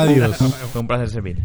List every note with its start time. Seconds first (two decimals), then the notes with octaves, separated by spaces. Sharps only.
0.07 D3
0.40 C3